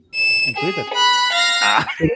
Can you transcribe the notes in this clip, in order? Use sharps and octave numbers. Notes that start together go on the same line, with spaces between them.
E7
G#4
B5 F#6
F5 A#6